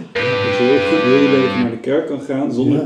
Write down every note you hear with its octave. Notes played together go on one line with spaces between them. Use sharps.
G2 G4 B4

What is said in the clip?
Ja. dat je heel, heel je leven naar de kerk kan gaan zonder Ja.